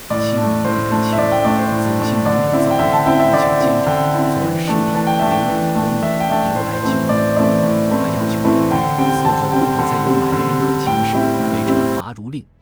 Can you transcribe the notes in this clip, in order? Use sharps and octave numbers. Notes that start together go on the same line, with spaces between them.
A2 D5
A3 D4
A2 C5
A3 D4
E5
A2 D5
G5
A3 D4 D5
C5
A2
A3 D4
D3 D5
C4 E4
G5
D3 E5
A5
C4 E4 G5
E5
D3 D5
C4 E4
D3 G5
C4 E4
E3
A3 D4
E3 A5
G5
A3 D4 E5
G5
E3
A3 D4
E3 E5
G5
A3 D4 E5
A2 C5
C5
E3 A3 C4 E4
A2 D5
E3 A3 C4 E4 D5
A2
E3 A3 C4 E4
A2
E3 A3 C4 E4
D3 G5
G3 C4 G5
D3 A5
G3 C4 G5
D3
G3 C4
D3
G3 C4
A2 G5
G3 C4 E4
A2
G3 C4 E4